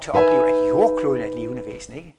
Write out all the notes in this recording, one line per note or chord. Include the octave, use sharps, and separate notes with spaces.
D#4 B4 E5 G#5